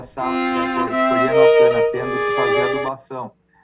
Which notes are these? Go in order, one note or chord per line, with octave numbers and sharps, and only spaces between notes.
C4 F4
C4 E5
A#4 D#5
G#4 D5